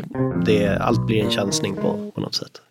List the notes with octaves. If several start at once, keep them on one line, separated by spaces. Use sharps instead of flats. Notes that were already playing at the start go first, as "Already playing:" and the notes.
C3
F2
F2
F#1
B1
A#2
D#3
G#3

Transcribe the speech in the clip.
Då, det, allt blir en chansning på, på något sätt.